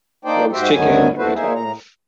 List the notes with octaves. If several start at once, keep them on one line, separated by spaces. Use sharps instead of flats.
A#3 D4 D#4 C5 D5 G5
G#2 F#4 G4 C5 E5 G5
D2 G2 D#3 F#3 B3 G#5
E2 A3 E4 F#4 B4 C5
A#3 D#4 G#4 C5 E5
A2 A#5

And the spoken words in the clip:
roast chicken, or I'd have,